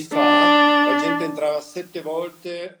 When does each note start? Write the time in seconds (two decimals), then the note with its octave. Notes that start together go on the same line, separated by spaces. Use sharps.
0.15 D4